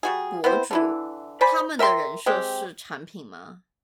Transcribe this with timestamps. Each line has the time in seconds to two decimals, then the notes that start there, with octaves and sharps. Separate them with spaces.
0.03 G3 F#4 G#4
0.44 B3 C4 E4 C5
0.71 D3 E3 E4
1.41 C5 D5 G#5 B5
1.79 A#4 E5 G5 C6
2.26 G#3 C4 G4